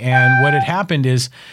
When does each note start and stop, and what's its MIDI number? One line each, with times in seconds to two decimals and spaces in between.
0.14 0.58 79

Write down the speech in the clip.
And what had happened is